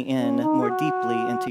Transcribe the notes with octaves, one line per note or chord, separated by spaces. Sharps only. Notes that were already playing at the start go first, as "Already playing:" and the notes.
C#4
D#4
G#4
F#4